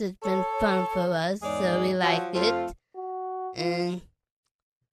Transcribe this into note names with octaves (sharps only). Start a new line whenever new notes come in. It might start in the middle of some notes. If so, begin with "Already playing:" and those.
A4 C#5
E2 G#2 G#3 G#4 C#5 D5
F3 F#3
F2 A3 C4 F4
F#4
F4